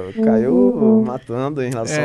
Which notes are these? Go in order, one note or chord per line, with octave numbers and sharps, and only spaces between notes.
A3
B3
A3